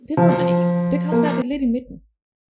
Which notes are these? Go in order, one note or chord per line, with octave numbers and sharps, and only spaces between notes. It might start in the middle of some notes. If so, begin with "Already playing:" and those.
F3
A#3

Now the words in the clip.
Det ved man ikke. Det kan også være, at det er lidt i midten.